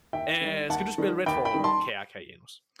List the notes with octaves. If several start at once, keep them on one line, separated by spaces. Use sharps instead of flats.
D#2 E5 G5
D#3 G3
D#2 F#5 A5
D#3 G3
D#2 G5 B5
G5 B5
D#3 G3
A5 C6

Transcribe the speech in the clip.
Uh, skal du spille Redfall, kære Karianus?